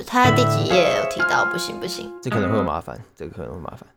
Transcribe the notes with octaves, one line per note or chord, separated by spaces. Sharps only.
A2 D3 A3 E5 B5
G#4 C5 C#5 E5 F5
F4 G#5 F6
G#3 B3 C4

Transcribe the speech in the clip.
他在第几页有提到不行不行？这可能会有麻烦，这个可能会麻烦。